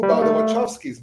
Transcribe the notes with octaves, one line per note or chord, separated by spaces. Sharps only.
G3
A#3
A3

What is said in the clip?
about the wachowskis